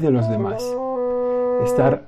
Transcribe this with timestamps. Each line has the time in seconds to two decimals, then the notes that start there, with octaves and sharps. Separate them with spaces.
0.21 E4
0.39 G3
0.52 A3
0.58 B3
0.77 C4
0.96 B3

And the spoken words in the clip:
de los demás. Estar